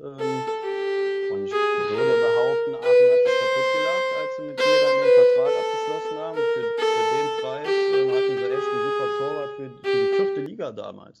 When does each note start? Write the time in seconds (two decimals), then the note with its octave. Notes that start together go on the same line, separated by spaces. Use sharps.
0.19 A4
0.63 G4
1.51 G#4
1.95 A#4
2.83 B4
3.26 C5
4.58 C5
5.02 B4
5.46 A4
6.34 A#4
6.78 A4
7.64 G4
8.09 G4
8.52 G#4
9.84 G4